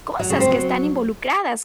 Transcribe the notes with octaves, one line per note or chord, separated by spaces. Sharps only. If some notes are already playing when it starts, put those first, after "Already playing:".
F#3
C#3
C4
F#3